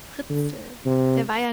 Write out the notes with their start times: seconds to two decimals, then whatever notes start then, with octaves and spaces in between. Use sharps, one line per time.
0.30 D3
0.85 C3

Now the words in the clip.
Fritzel. Der war ja